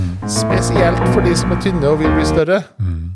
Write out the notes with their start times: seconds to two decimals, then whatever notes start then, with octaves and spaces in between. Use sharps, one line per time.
0.22 G#2
0.36 A2
0.50 A#1 A#2
0.76 A#1 A#2
1.01 B1 B2
2.04 D#2 D#3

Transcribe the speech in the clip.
Spesielt for de som er tynne og vil bli større